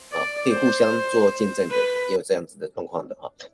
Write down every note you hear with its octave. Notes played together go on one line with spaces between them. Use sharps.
D5
C5
B4